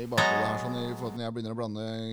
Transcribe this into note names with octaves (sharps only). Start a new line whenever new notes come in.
F#3 G#3 B3 A4 A#5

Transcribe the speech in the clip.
i bakhodet her, sånn, i forhold til jeg begynner å blande